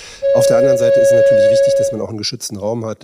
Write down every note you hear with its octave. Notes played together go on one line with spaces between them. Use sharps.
C#5
C#5